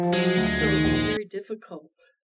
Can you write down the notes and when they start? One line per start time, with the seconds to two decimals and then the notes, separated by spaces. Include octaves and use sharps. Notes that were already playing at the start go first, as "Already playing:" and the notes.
Already playing: F3
0.13 F#3 G#3
0.37 D2
0.60 D#3
0.84 A#1